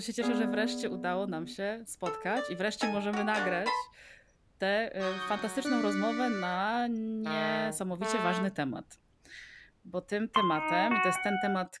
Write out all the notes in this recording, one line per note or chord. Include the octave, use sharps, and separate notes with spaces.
B3 G#4 D5 F5
A4
D5
D#4 A4 G#5
F#4 G4
G#3 A#3 D4 F#4
B4 A5 B5 C6
F#3 C#6 D#6 G6
D4 D5 F#6 B6 C#7
D#3
A3
C6
D#4
F#4
F#5